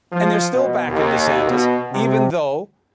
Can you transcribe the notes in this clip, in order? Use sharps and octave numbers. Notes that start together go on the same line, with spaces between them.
F3
B2
D#2
B2
C3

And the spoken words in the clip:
And they're still backing DeSantis, even though